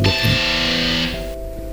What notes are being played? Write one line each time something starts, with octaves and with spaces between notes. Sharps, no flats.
E2 A5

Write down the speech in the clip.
lenyap.